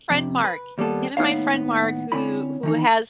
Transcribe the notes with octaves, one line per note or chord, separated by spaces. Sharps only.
F2 C3
B4
D#2 G3 A#3 B3 A4
D#2 A2 B3 D#4 C#5 F5
D3 C4 C#4 E4 B5
D#3 E3 D#4